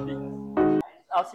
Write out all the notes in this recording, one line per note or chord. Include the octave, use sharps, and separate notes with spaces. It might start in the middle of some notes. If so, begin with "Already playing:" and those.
Already playing: C#2 C#3 G#3
D#3 G#3 D#4 F#4